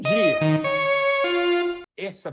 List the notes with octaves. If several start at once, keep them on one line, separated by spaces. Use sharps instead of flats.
D#5
D#3
C#5
F4